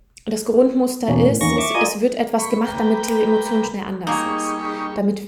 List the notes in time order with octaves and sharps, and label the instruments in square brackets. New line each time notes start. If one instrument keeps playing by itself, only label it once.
[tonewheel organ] E2 B2 A#3 C#4
A2
E2 D#3 A#3 C#4 C#6 A#6
E5 C#6 D6
F4 A#4 D5 D#5 G#5 D#6
[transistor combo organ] B5 C#6
A#3 B4 G5
[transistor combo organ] G3 C#6 [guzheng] A#3 G#4 [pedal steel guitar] D#4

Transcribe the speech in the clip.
das Grundmuster ist, es, es wird etwas gemacht, damit diese Emotion schnell anders ist. Damit